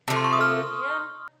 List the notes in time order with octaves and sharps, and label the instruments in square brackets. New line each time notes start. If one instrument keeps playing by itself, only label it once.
[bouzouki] C3 F3 A3 [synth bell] A5
[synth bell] C6
C#6
D#6
F6